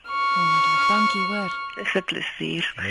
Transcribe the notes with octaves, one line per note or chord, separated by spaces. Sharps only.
C#6 F6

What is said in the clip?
Wonderlik. Dankie, hoor. Dis 'n plesier.